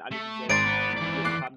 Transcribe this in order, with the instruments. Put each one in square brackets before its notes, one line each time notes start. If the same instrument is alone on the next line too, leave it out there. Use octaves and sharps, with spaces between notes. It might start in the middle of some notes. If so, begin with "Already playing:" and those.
[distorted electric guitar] A3
[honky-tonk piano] G#1 [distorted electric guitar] G#4 C6 [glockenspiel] A6 D7
[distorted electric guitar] B3
E3 D5
[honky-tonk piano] D6 F#6 C7